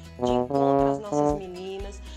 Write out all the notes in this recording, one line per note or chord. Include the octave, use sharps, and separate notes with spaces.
B2
C#3
D3